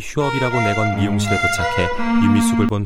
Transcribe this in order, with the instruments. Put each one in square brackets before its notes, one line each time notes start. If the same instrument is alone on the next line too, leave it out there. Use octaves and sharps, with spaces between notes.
[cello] A#4
F5
G#2
F5
B4
A#3
A#3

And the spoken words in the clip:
휴업이라고 내건 미용실에 도착해 유미숙을 본